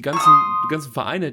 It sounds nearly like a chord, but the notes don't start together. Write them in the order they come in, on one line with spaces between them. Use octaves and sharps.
C#6 E6 D#6 C6